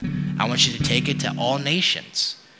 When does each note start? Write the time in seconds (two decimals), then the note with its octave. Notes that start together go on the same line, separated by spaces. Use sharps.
0.02 D3 F#3 B3
0.80 D3 F#3 B3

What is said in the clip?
I want you to take it to all nations.